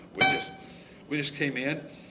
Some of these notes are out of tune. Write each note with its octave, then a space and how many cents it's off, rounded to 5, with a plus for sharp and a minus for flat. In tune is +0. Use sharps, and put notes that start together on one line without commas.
G5 -30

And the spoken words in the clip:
we just we just came in